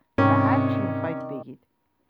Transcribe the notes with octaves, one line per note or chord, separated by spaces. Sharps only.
G#2 C3 D#3 C#4 D5